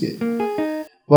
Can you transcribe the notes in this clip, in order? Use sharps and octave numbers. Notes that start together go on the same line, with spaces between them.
A#3
G#4
D#4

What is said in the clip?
که. و